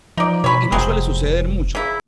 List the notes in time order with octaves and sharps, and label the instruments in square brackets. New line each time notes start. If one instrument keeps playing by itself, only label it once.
[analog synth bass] F3 [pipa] D#4 D5
[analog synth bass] B2 [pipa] C#5 B5
[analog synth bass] F1 [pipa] F#3 G#3 C4
[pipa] C#3 E4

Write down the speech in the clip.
y, no suele suceder mucho.